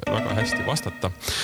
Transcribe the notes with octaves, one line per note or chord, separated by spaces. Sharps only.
D4
E5
D#4
A#4
D#5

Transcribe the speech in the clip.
väga hästi vastata.